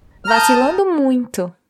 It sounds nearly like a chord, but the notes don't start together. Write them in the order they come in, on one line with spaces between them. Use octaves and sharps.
F6 A#5 G6 A5 D#6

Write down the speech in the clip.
vacilando muito,